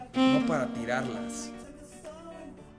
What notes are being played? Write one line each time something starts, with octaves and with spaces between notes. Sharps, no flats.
C4
A#3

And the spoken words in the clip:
no para tirarlas.